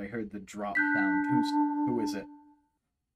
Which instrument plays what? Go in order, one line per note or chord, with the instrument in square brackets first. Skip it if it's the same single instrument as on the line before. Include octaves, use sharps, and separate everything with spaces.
[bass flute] D4 [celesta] F#6 G6 B6